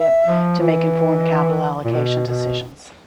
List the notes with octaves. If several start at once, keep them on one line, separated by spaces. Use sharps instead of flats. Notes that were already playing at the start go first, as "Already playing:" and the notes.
Already playing: E5
F3
E3
D#5
E5
A#2
B2 D#5
B2